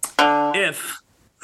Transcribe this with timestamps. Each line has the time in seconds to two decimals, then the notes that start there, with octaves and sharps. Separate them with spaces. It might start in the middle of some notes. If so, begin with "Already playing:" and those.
0.19 D3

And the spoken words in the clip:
If